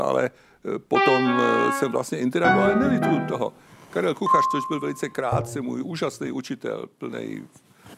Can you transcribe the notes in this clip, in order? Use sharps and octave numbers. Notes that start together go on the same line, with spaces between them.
G4
C#4
B2 G3 F#4 F#5
G#3 G4 D#5
D#3 B3 G#4
E4 G5
C6 C#6
A#2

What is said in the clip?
ale eh, potom eh, jsem vlastně interagoval, nelituju toho. Karel Kuchař, což byl velice krátce můj úžasný učitel, plný